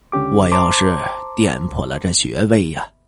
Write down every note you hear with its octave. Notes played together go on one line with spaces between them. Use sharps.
C#2 D3 C#4 G4 D6
C5 A5 A#5 C6 D6